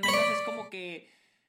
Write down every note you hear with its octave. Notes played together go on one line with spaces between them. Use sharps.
B5
C#5
D5